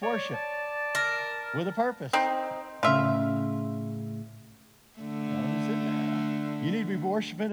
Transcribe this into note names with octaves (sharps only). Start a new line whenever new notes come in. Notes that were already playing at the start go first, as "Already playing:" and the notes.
C#5 D5
A5
A#4
C4 D#4
A2 C#3 F4 E5
D3 A3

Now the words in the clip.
worship with a purpose? Y'all just sitting there. You need to be worshiping